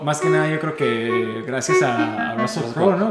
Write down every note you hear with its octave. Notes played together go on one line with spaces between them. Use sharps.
F#4
A4
F#4
F#4
D#4
A#3
A3